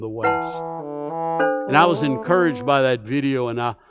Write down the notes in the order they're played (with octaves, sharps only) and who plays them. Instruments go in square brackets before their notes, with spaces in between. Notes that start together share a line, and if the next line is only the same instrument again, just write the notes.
[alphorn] E3 [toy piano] E4 B4 F#5 A5 C6
[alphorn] E3
D3
E3
[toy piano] D4 A4 C5
[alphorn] G3
A3
B3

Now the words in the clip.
the west. And I was encouraged by that video, and I,